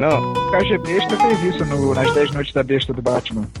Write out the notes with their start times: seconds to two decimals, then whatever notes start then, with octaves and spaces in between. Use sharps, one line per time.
0.11 B2 F#3 B4
0.35 C#2 B4
0.58 B2 F#3
0.83 E3
0.99 F#4
1.06 A3 D4 G4
1.20 G#4
1.30 E3 A4
1.53 A3 D4
1.76 G2
1.95 B4
2.00 D3 F#3 A#4
2.14 A4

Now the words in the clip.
não. O KG Besta fez isso no- nas 10 noites da besta do Batman.